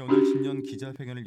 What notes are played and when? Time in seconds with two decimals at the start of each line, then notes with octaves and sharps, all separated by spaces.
0.08 C#4 D4 F#4 G4